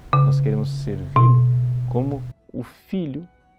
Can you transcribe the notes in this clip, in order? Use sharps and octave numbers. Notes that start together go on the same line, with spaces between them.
C#3
B2